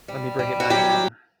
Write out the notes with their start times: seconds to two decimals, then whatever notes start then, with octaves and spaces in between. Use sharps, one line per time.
0.08 G3
0.39 G3
0.60 F#4
0.70 F#3 G4